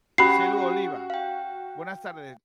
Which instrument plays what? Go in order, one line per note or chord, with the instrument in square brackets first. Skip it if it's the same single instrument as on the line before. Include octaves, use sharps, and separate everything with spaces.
[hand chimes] C#4 G4 G5 [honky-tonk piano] F#4 [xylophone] B5 C7
[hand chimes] F5 G5